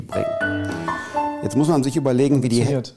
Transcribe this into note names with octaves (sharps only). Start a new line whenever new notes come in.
D#5 E5
G1 F#6
E2 E3
C6 A6
D4 A5